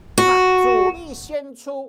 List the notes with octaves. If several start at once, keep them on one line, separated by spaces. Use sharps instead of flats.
F#4